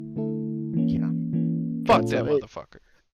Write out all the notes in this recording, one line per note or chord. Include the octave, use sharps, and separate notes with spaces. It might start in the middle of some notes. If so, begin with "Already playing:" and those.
Already playing: D3 A3 E4
D3 A3 E4 A4
E3 A#3 C#4
E3 A#3 C#4
A#2 A3 C#4 F4 A4